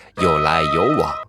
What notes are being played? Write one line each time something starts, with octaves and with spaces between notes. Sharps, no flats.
D#5 E5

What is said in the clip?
有来有往，